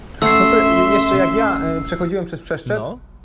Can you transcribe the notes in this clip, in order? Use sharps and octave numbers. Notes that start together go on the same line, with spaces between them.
A3 C#4 E5 F#5 C6 E6 C7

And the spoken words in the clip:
No to jeszcze jak ja przechodziłem przez przeszczep, no